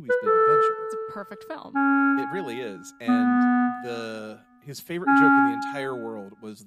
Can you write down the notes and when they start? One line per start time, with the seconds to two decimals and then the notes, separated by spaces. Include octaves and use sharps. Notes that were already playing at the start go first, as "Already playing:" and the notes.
0.10 B4
0.26 A4
1.75 C#4
3.08 B3
5.07 C#4